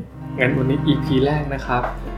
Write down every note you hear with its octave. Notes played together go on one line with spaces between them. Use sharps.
C3 D#3